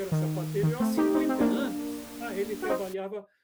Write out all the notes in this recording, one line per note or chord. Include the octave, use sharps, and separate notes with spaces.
D#3
D#3
A3 C4
D#4 G4
C4 D#4
C4
A#3 D4
F#4
C4 D#4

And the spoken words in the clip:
era sapateiro, e aos 50 anos, ah, ele trabalhava